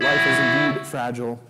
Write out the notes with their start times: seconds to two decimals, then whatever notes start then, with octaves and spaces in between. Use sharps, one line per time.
0.02 E4 F#4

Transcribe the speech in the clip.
life is indeed fragile